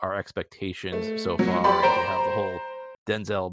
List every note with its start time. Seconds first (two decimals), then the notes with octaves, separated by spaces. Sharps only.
0.92 A3
1.39 F#3
1.64 G4 D5 B5 C6
1.83 C5 A#5 D7